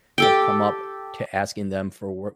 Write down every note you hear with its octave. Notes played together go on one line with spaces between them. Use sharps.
G4 A4 G5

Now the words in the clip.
have come up to asking them for work.